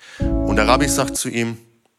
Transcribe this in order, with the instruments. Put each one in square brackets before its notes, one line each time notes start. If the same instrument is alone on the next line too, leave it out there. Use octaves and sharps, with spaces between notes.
[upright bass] A1 A2 [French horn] C#4 [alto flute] E4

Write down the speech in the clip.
Und der Rabbi sagt zu ihm,